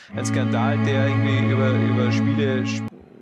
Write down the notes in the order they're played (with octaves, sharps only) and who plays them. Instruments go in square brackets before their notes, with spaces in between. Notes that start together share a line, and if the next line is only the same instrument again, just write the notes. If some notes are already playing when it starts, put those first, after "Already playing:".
[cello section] A2 C#4